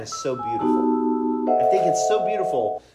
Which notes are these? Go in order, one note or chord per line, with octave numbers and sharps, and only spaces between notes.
E6
G#5
B3 D#4 F#4 G4 A5 E6
A4 C5 D#5 E5 F#5